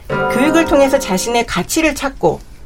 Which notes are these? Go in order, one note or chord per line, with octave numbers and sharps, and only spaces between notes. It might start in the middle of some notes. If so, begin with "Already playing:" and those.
D3 G3 B3 C5 F6
D#4